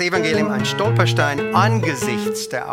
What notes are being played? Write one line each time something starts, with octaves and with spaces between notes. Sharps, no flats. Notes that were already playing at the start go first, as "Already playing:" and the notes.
A3
G#3
C#3
A#2
E5
A3
A#2
B4
G#3
A4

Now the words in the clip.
Evangelium ein Stolperstein angesichts der